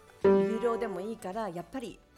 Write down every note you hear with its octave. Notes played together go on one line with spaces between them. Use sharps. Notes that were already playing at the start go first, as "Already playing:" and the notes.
G3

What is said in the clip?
有料でもいいからやっぱり